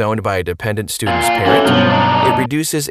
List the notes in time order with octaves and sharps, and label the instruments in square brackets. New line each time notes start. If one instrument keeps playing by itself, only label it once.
[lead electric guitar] A#2 F4
[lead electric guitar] E3 [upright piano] C#4 F#4 A4
[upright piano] G2 B2 F#3 [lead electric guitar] F3
[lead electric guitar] D4 D#4